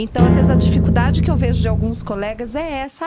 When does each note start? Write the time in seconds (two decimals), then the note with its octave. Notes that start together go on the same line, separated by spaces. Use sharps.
0.18 A1 E2 F3 G#3